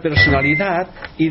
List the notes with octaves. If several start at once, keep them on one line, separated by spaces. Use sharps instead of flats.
F#2 B6
F2
C7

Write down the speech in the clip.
personalidad y